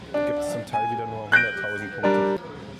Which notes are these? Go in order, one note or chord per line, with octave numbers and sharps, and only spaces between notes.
D4
G#5
F#6 G6 A#6 D7
G3 D4 A#4